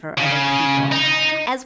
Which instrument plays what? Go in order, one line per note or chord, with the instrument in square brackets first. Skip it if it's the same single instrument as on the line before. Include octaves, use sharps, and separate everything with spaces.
[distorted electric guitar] C#3
D#4